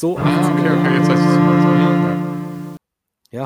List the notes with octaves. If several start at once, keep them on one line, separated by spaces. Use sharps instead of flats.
D3 F3